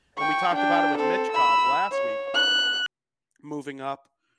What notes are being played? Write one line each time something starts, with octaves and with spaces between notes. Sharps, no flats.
G5 C#6
D4 G5
C4 A4
B5 E6
C#5
F#6